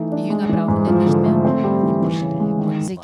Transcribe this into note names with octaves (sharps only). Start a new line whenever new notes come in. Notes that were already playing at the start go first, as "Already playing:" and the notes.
Already playing: E3 A3 D#4
D4
G#3
E3
G#2
F3
D3
A3
C4
G3
E3
E3
C#3
G#3
D#3